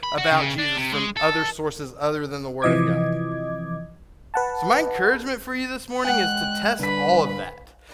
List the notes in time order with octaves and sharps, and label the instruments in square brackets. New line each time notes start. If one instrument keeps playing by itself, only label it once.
[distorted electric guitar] B5
F#4
C#3
D4
C3
G#3
A4
[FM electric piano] C3 E3 F3 D#5 D6 G#6
B4 F#5 A5
[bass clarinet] G#3 [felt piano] F#5 G5 [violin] F#6
[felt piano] D3 B6 [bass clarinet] G3 [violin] B4 B5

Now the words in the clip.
about Jesus from other sources other than the Word of God? So, my encouragement for you this morning is to test all of that.